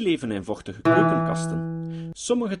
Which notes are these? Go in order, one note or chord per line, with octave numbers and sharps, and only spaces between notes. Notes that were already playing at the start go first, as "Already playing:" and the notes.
E3